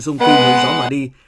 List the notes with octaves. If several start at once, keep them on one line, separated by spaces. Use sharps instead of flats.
G#3 B3 F#5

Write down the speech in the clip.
dung phim Hướng gió mà đi